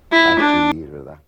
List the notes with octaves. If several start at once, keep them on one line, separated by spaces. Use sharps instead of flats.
E4
D4